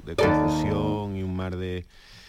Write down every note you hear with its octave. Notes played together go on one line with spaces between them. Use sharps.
D#2 A4 D5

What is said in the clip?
confusión y un mar de,